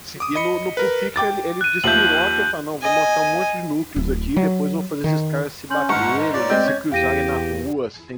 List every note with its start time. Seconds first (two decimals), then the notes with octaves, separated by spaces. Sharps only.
0.20 D6 D#6
0.35 D#5 B5 C#7
0.77 A#4 B4
1.16 G5 D6 A6
1.61 F#6 D#7
1.84 D#2 F3 E5 G6 F#7
2.81 D#5 G#5
3.96 D1
4.37 F#3
5.04 D#3
5.70 C#4 C6 G6 F#7
5.89 G1 G#2 F#5 A5 C#6 F6
6.17 D#5
6.33 F4 C#5 D5
6.49 G#3 C4 D#5 G6
6.63 C#4 G#6
6.92 E2 G4 F5 A#6 D#7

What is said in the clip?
Sim. E no, no Pulp Fiction ele, ele despiroca e fala, não, vou mostrar um monte de núcleos aqui, depois vou fazer esses caras se baterem, se cruzarem na rua, sem